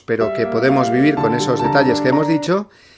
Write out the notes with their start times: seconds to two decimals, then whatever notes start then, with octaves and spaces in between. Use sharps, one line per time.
0.21 G3 E5
0.44 A#3
0.68 G3 F5
0.92 A#3
1.17 D3 A5
1.40 G3
1.59 A5
1.65 D3 A#5
1.88 D4
2.12 D4 A#5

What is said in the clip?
pero que podemos vivir con esos detalles que hemos dicho,